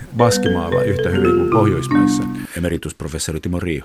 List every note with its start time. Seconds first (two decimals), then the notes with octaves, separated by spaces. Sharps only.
0.19 B4
0.32 G3 B3
0.46 A4
0.72 C3 B4
0.99 A4
1.12 G3 B3 G4
1.25 F4
1.52 C3 E4
1.91 G3 B3 D4